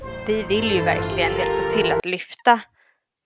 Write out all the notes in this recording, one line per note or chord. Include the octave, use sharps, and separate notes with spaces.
A1 C5
A1
G2 C5
A4
E3 A4
G1 F4
G4
G1 A4
A#4
G1
E3